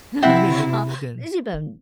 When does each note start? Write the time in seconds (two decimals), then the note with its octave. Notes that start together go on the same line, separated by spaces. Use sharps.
0.22 C3 C4 E4 E5 F#5